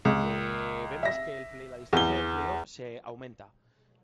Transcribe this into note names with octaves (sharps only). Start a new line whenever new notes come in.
C#2
E5 A#6
E2 G7